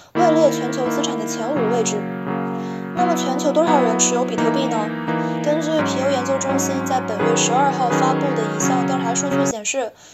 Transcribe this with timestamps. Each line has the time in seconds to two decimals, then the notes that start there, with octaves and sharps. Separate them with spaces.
0.15 D#3 A#3 E4
0.85 D#3 A#3 E4
1.56 C#3 F#3 A#3
2.26 C#3 F#3 A#3
2.97 F#3 B3 E4
3.67 F#3 B3 E4
4.38 E3 A#3 D#4
5.08 E3 A#3 D#4
5.79 G#2 F#3 C#4
6.49 G#2 F#3 C#4
7.19 D#3 F#3 C#4 G#4 B4
7.90 D#3 F#3 C#4 G#4 B4
8.60 C#3 F#3 C#4
9.31 C#3 F#3 C#4